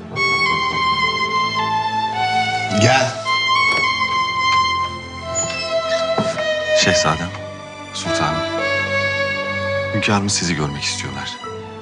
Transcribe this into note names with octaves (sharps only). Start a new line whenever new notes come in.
C#6
C6
C6
C6
A5
F#5
E5
C6
C#6
C6
C6
C6
E5
D#5
D#5
E4
E4
C#5
C#5
C#5